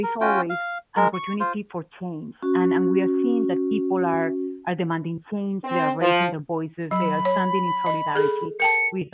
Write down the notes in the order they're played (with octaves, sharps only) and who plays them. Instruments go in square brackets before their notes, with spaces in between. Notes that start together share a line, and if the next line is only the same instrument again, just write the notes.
[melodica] A#4
C#4 F4 F#4 G5
F5
G#3 A#4
C#6
F4 C5
[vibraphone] C#4 F#4
[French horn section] C4
F3
[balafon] F#3 [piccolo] B5
[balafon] C#5
D#5
G#4 A4
[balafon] A#4 G5 A5 [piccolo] C#7